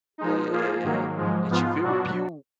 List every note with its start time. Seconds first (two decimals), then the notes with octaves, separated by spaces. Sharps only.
0.18 F3 G#3 D#4
0.51 F3 A#3 F4 G#4
0.83 G#2 D#3 F#3 A#3
1.17 G#2 F3 G#3
1.50 G#2 F3 B3 F4
1.83 B2 F#3 D4 F#4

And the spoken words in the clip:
é, a gente vê o Bill